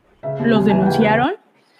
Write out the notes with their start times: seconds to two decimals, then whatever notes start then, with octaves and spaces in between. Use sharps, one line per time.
0.23 C#3 E5
0.39 D#2
0.55 D#2 G#5
0.70 E3 G#5
0.82 F#5
0.85 C#3 G5
1.01 F#5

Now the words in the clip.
los denunciaron,